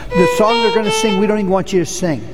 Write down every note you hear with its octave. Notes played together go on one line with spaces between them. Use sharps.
B4
A#4
A4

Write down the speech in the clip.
The song they're going to sing, we don't even want you to sing.